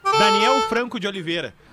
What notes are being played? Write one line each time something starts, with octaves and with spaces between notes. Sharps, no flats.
G4
A4
A4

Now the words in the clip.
Daniel Franco de Oliveira.